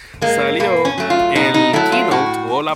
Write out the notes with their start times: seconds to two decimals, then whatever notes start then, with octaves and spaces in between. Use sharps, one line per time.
0.21 G#3 A#3
0.60 B2 A#3
0.85 C#4
0.98 F#3 A3
1.10 F4
1.36 B2 D#4
1.54 D#4
1.73 F#3 A3 E4
1.92 F4
2.11 A2 F#4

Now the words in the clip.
salió el keynote o la